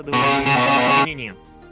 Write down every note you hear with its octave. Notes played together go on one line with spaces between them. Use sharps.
B2
C#3
C#3
B2
C#3
B2
C#3